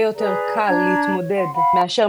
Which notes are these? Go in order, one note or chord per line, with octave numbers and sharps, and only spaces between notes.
G#4 B4 D5 A#5
D4 A#5 G#6
C#5
F#5 C6
F5 F#5 B5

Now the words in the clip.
יותר קל להתמודד מאשר